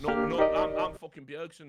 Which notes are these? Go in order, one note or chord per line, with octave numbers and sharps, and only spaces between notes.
A#3 D4 G4 D6 F6
D#4 G4 A#4 D5 D#5